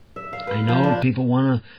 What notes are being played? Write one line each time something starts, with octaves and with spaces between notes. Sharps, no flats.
E5
F5
B4
F3
D4